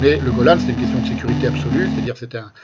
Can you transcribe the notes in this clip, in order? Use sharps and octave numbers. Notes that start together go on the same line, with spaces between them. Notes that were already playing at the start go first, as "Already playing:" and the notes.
Already playing: E2 D3
A3
G3 B3
B3
A3 C4
E2 D3 B3 D4
A3 C4